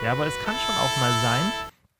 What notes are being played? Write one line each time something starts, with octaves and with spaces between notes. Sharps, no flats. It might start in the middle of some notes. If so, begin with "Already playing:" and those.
Already playing: F#4 B4
E4 A4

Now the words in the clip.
Ja, weil es kann schon auch mal sein,